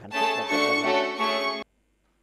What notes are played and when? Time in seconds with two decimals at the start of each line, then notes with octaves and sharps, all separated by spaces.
0.13 A3 C#4 G#4 A5
0.48 A3 D4 F#4 A4 C#6
0.82 A3 C#4 F#4 A4
1.18 A3 C#4 G#4 C#6